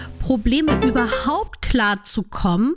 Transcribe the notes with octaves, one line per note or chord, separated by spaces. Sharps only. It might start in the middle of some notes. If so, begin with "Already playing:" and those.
Already playing: E2 C3
C2 C3 E3 G3 D5
A4
A4
C5